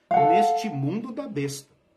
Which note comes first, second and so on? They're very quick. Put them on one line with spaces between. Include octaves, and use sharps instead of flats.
F5 F#5 A4